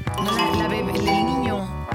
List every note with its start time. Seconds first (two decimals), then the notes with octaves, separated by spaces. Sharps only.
0.17 G3 C6
0.28 E3 D6
0.39 A5 C6
0.48 F2
0.63 B3
0.78 G3
0.93 E3
1.07 F2 G5 B5
1.22 B3
1.38 G3